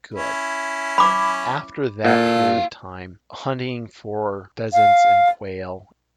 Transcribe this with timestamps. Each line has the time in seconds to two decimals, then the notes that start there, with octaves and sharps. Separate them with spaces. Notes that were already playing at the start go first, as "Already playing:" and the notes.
0.14 C#4 E4
0.98 B5 D6
2.05 A#2 E4 A4 F5
4.73 F5